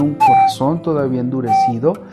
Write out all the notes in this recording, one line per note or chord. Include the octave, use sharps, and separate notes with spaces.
A5
G5
G5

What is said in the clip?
un corazón todavía endurecido